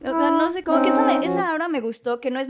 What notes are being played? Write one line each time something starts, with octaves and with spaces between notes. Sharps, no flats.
E4
C4 C#4 D#4
F3 C#4 F#4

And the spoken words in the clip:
O sea, no sé, como que esa, me, esa ahora me gustó, que no es